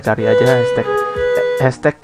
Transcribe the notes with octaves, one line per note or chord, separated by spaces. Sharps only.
B4
G#4
B4